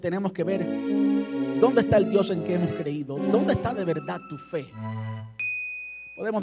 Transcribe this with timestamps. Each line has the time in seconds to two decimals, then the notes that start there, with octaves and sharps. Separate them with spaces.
0.41 A2 C#4 A#4
0.88 G#3
1.30 C3
1.87 A3 F5 E6
2.32 G#2 F#4 G#4 E5
3.13 G3 C4 C#4 F#4 C5
3.61 E6
4.70 A2 B5
5.39 D#7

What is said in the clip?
tenemos que ver dónde está el Dios en que hemos creído, dónde está de verdad tu fe. Podemos